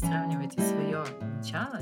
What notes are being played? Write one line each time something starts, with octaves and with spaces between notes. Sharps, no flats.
E3 C#4 A#5
G3 A3 E4 D5 D#5
G#4
A2